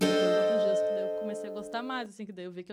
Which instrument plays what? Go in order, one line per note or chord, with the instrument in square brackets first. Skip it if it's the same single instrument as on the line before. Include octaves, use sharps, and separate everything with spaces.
[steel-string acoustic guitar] D4 A4 C5 D#5 G5